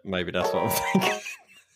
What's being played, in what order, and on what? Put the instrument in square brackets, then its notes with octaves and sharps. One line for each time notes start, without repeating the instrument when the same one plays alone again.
[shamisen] F#3 F#4 A4 [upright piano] A#4 C#5 D#5
[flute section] G5 A#5 B5
[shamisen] G#3 F#4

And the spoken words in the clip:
Maybe that's what I'm thinking.